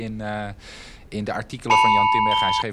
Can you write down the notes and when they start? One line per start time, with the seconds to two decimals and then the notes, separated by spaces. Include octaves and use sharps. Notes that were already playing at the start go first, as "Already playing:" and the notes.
1.70 A5 B5 C#7 F7
2.31 G7